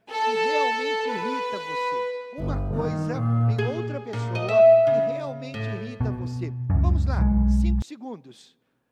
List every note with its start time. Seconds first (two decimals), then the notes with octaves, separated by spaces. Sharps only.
0.10 A4
1.10 B4
2.40 G1
2.74 D#3
3.14 A#2
3.58 G#4
4.13 A#2
4.35 D#5
4.49 E5
4.87 C#3
5.54 A2
6.01 B2
6.70 C#2 F#2
7.19 B1 G#3